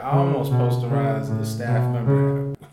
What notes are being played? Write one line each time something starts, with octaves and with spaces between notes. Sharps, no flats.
C#3
B2
C#3
A2
B2
C#3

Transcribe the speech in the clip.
I almost posterized a staff member at.